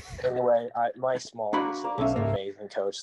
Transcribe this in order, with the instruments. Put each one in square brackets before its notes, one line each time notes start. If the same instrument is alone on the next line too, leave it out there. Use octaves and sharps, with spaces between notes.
[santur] A#3 C#6 [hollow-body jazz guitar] D4 F#4 B5
[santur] A#3 D5
[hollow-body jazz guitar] B1 C#4 [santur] A4 E5 F5
[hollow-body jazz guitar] C#2 G#2 A#3